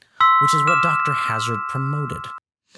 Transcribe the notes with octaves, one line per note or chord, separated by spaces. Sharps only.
C6 E6 B6
D6 F6 E7